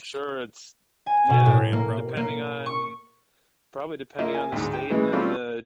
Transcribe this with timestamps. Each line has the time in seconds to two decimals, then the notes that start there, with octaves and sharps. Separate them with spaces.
1.06 G#5
1.30 B2
1.46 A2
1.73 A#3
2.17 A#3
2.66 C#6
4.19 A#3 F4 D#5 E5
4.34 G#5
4.52 D2 G#2
4.73 G5
4.89 C#3 E3 G#3
5.12 G3 A3 C4 C#4 F4 A4